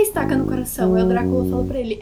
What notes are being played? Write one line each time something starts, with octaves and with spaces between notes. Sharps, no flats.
G#1
F#3
F#2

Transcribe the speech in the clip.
estaca no coração? Aí o Drácula fala pra ele,